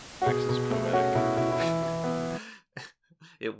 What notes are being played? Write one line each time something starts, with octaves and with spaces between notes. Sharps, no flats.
F#4
B2 G#4
B2
A3
C#4 F#4
B2 E4
B2 E4
E4
E3
E3
B3